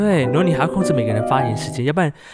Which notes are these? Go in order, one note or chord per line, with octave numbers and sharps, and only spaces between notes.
B2 G3 C4 D#4 B4
C5
B2 B3 D#4 D5
D#5
F5
G5
C3 D#3 B3 G#5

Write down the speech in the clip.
对，然后你还要控制每个人发言时间，要不然